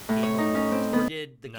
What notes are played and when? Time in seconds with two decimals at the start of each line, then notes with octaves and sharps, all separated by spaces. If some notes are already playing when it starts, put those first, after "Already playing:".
0.09 A2
0.23 C#5
0.38 D#4
0.55 C#4
0.71 C4
0.93 B3